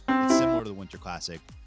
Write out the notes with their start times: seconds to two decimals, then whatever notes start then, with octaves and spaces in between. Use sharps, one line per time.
0.08 C4
0.30 E4